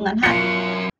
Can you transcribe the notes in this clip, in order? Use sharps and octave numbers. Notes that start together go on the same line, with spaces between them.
B2 F#3 F4 A#4 C#7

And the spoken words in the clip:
ngắn hạn.